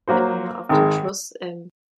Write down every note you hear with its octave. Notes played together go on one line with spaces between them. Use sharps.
F#3 A#3 F#4 C5
G#1 D#3 G#3